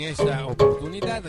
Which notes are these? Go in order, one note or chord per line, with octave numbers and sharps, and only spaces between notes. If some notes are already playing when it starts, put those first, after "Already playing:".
E2 D3 G#3 D4
E3 G#3 D4 G#4 C#5
B2 F#3